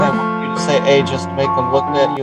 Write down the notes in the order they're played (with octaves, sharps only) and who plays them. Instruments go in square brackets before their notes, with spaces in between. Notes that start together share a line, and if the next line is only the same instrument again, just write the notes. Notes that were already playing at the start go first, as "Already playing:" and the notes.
Already playing: [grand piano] F3 [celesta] C#6 F6
[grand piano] A3
F3
F#2
[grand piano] F3 [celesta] A5 C#6
[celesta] F#5 A5
[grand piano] D3
[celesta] A5
G#5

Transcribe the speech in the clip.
one? wanted you to say A just to make them look at you